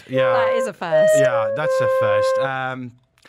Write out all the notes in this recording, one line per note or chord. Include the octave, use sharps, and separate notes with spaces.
C5
D#5
C#5
C5